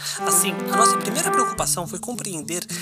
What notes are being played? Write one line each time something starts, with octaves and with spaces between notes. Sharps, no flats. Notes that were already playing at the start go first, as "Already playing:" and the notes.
G3 G4
F3
G3
B3
B3 G4
E3
F3
G3
A3 G4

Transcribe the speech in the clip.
Assim, a nossa primeira preocupação foi compreender